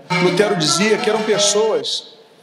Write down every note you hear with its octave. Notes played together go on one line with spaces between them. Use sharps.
E3
C#4
F4
E4
G#3
A#3
G#3
G3